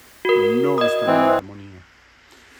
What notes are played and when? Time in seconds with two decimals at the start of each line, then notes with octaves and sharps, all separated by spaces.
0.25 F#4 A#4
0.78 D#5 D#6
1.07 E3 C4